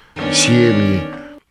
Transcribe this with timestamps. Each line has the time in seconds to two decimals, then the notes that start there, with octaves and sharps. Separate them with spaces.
0.16 D#3 B3 C#4 D4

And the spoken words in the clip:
семьи,